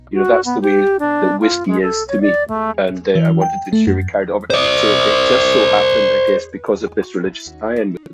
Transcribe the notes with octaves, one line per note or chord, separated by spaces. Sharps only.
F#4
B3
G4
D4
F4
G#3
A4
C#5
D5
A3
E3
G5
A3
F#2
C5 D5